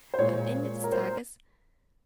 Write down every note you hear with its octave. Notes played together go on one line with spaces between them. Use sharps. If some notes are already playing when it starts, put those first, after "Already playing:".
C5
A#2 G#3 C#5
A#4
C5